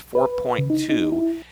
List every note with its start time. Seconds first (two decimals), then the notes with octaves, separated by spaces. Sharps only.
0.15 B4
0.58 C#3
0.70 D#4
0.89 D#4
1.12 E4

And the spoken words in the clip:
4.2